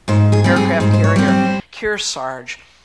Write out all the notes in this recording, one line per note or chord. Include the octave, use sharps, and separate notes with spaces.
G#2 C5
G#4
G3 C4
G#4
G#2 C5
C5
C#5
G3 C4
C5